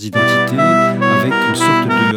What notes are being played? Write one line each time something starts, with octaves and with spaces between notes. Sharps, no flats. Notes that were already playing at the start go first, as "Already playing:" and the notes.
B2 G3 B3 E4 D5
E5
C#5
A#4
E4
A#4